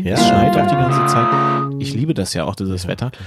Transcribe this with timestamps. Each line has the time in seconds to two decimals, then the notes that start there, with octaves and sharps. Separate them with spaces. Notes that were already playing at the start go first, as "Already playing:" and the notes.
0.17 G3 A#3 E4 F4 F5
0.72 C#3
0.90 A3 F4 D#6
1.32 C#3 A#5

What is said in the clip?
Mhm. Ja, es schneit auch die ja. ganze Zeit. Ich liebe das ja auch, dieses Wetter.